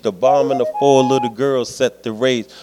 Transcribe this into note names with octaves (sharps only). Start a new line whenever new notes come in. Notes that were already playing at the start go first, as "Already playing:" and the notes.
F#5
A#4
F5
D#5
G#5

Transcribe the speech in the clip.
The bomb and the four little girls set the rage.